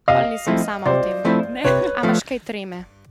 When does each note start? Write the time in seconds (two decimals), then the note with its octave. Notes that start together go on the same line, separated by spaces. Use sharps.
0.08 C3 D#5 F5
0.47 F3 A3 C4 E4
0.85 C3 C5 D5
1.25 F3 A3 C4 E4
1.64 C3 B4 C#5
2.03 F3 A3